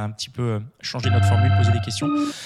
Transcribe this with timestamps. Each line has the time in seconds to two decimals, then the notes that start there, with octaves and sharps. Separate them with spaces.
1.04 G2 F5 E6 G6
2.01 D4 D#6